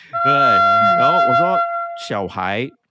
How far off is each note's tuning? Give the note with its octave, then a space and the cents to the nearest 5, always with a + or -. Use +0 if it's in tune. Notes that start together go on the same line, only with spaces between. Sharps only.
F5 -35